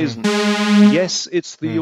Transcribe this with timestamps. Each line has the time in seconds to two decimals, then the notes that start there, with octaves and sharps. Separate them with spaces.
0.24 G#3